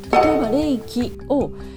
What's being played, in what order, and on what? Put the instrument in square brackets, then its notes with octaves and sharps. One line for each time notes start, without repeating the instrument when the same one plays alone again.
[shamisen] A4 D#5 F#5